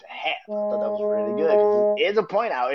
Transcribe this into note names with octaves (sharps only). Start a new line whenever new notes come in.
G#3
G#3
G#3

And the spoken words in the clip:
to have. I thought that was really good because it's a point out.